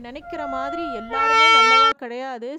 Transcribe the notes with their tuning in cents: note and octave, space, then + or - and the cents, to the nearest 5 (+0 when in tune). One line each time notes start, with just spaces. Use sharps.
F5 -30
A4 +35